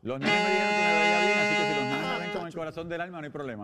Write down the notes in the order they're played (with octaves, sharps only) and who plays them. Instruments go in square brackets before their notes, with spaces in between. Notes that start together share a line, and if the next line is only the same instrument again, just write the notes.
[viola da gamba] G#3 G#4